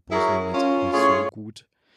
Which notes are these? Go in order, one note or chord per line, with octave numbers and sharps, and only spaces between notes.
F#3 E4 G#4 A#4 C#5
C#4 F4
A2 F4 G#4 C#5